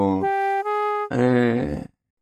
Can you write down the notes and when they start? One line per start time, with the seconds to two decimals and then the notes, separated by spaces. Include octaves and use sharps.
0.21 G4
0.64 G#4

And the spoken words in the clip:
1932 ε,